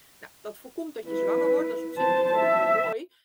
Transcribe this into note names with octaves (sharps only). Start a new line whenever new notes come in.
E4 B4
C5 A5
E5